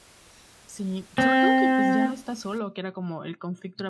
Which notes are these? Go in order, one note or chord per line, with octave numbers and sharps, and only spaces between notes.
C4